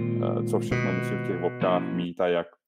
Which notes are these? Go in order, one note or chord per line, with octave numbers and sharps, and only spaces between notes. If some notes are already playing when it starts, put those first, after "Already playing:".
Already playing: A#2 D#3 G#3 C4 F4
B2
F3 A#3 C#4 E4